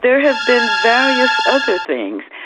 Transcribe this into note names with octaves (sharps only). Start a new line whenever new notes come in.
A5 F6 G#6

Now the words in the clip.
there have been various other things